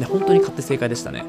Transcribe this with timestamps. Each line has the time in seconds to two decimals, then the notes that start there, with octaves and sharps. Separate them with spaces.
0.11 G4